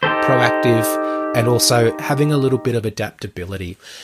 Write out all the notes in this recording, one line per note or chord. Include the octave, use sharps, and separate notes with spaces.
D#4 G4 A4 C5